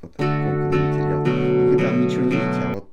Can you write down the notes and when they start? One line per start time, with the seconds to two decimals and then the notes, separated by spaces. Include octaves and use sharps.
0.19 D3 A3 F#4 A4
0.72 D3 A3 F#4 A4
1.25 B2 F#3 A3
1.78 B2 F#3 A3
2.31 B2 F#3 A3